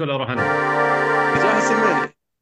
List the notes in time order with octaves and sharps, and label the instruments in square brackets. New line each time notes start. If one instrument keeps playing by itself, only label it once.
[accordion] D3 A#3 C4 G4 A#4 D5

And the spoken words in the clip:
ولا أروح أنا؟ إذا جاهز سمعني.